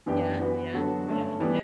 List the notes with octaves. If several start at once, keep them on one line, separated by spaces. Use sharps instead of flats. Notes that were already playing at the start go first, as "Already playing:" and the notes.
F#2 E3 B3 D4 G4
E3 B3 F#4 B4
D3 F#3 B3 F#4 A4
G2 D3 A3 C#4
E3 G3 B3